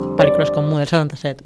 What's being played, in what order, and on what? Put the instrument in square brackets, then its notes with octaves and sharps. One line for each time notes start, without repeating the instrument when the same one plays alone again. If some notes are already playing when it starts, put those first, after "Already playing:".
Already playing: [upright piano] F2 D3 G3 C4
[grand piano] C#5
D5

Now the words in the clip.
pel·lícules com Model 77.